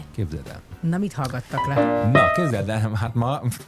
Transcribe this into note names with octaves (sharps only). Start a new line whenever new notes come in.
B5
A#2 D4
D#5 E5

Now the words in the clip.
Képzeld el. Na, mit hallgattak le? Na, képzeld el, hát ma